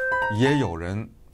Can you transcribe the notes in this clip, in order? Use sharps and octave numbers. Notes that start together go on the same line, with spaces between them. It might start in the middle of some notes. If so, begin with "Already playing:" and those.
Already playing: C5
B5
A#5
A5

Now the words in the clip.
也有人